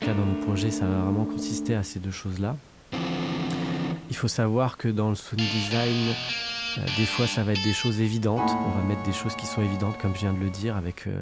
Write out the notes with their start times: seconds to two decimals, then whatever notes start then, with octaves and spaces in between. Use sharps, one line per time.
0.02 A3 D4 A#4
2.93 D3 E3 F3 C4
5.39 A4 F5
5.71 B2 G#3
6.29 A#3
6.88 G2 D4
7.56 A4
8.36 D#2 A2 D#3 C#5 F#5 G#5 B5